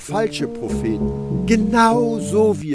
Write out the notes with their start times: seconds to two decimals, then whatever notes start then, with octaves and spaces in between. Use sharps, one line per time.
0.08 D3
0.39 A#3
0.69 C#2
1.00 C#2
1.30 B1
1.60 A#3
1.91 D3
2.21 G2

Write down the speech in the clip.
falsche Propheten, genau so wie